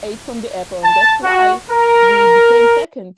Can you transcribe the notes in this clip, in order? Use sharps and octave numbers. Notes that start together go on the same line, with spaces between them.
A5
F#4
A#4